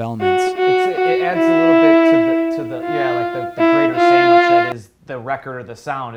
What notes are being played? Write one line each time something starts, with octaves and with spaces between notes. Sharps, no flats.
F#4
F#4
F#4
E4
F4
E4
F4